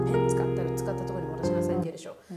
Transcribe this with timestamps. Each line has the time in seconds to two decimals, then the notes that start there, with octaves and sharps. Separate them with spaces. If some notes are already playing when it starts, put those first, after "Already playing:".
Already playing: C2 C3 F3 G#4
0.14 A#4
1.43 G2 F3 C5